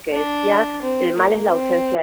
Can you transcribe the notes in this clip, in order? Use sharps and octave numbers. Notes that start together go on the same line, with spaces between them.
D4
C4
A#3
C4